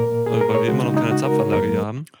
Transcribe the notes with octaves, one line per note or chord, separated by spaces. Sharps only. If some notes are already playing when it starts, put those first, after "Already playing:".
Already playing: A#2 A#3 A#4
G#4
A#4
C#5
C#3 G#3 F#4
D#4
D#4
F#4
A#4
C#5
F#2 F#3 A#3 A#4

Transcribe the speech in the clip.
Weil weil wir immer noch keine Zapfanlage hier haben.